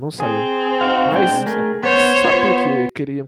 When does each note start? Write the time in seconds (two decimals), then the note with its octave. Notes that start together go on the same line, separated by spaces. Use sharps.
0.20 C4 G#4
0.81 D#4 F#4 F5
1.12 G#3 D4 G5
1.46 A3 G#4 A#4
1.83 B3 C5 C#5 G6
2.25 B3 F4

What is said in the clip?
não saiu. Mas Não sabe por que queriam